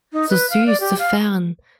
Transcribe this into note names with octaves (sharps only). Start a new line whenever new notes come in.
D#4
B4
F5
D5
G4
F5